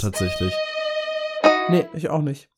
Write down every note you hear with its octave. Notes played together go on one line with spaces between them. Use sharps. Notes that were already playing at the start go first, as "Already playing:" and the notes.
D#5
D#4 E4 F#4 D#5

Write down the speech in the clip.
Tatsächlich. Nee, ich auch nicht.